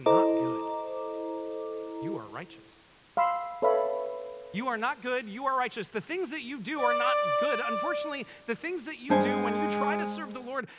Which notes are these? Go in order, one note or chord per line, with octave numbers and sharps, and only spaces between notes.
E4 A4 C5 D#5 A#5 D6
F5 B5 C6 E6
A4 B4 C#5 E5 F5 B5
D5
G2 G#3 C5 G#5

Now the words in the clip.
not good, you are righteous. You are not good, you are righteous. The things that you do are not good. Unfortunately, the things that you do when you try to serve the Lord